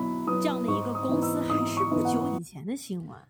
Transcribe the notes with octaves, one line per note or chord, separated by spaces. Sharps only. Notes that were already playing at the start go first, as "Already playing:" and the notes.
Already playing: B2 F#3 E4 B5
F#3 B3 E4 D#6
G#2 C#6
D#6
E3 B3 D#4
E6
G#2 D#6
C#6
E3 B3 D#4
F#5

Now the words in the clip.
这样的一个公司，还是不久以前的新闻。